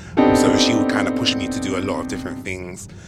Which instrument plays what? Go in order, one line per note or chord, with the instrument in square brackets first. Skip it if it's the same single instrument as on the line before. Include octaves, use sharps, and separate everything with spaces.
[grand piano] B3 C4 D4 D#4 G4 A4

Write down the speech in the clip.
Um, so she would kind of push me to do a lot of different things